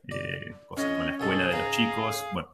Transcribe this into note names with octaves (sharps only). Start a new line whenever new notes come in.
D5
F2 A2 C#4 D#5
B1 F#2 D#4 G#4 A4
G#2 C#3 B4 F5 A#5